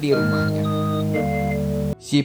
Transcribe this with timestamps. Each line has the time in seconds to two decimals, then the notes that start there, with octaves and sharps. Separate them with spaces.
0.12 G#2 D#3 G#3 F6
0.64 D#6
1.14 D#2 D3 G3 F5